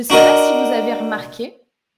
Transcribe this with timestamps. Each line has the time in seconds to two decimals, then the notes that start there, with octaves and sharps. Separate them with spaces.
0.10 D4 F#4 A#4 D#5